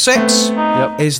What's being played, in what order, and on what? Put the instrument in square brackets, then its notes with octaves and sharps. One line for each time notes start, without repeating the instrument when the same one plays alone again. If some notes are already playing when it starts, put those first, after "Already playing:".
[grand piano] A3 B3 C4
[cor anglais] D#4